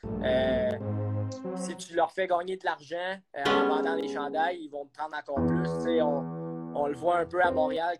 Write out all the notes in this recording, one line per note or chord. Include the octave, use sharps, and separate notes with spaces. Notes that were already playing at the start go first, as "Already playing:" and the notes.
A#1 G2 A3
G#2 C4
F#3
G3 G#3 B3 C#4
E2
C4